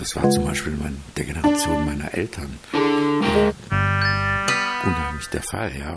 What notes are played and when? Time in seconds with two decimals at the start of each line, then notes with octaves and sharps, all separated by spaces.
0.24 C#3 G#3 F4 B4 F#5 G#6
1.44 D4
2.74 D4 E4 G#4 A4 A5
3.20 G#3 A#4 G5
3.35 G#4 D#5
3.72 G1 G3
4.02 G6 A6
4.48 B3 D#6 F6 B6